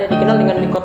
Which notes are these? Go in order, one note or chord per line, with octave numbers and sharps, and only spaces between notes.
D3 F#3 A3 D#5 G5
D3 F#3 A3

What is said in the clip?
ada dikenal dengan mikot